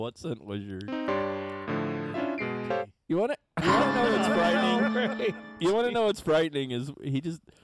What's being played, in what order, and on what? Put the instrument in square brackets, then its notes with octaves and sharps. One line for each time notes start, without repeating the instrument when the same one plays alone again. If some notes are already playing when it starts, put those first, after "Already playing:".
[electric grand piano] C4 D#4
G2 D4 G4 C#5 D5 C6
A2 D3 F3 A3
C#4 D4 E4 F4 E5
B2 G#3 C7 D7
G4 A4 C5 C#5 F5
[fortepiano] G#2 C#3 C6 [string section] A3 D5 A6